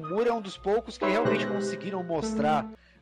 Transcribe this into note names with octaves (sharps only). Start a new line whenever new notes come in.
D#6
D#4 G4 B4 C#5 E5 C6
B2 G#3 G4 C5 F#6 A#6
A3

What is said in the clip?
Moore é um dos poucos que realmente conseguiram mostrar,